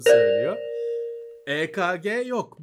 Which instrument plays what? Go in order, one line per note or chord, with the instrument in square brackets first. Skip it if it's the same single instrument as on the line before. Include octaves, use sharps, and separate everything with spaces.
[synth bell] A#4 [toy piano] C5 D5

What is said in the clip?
söylüyor. EKG yok.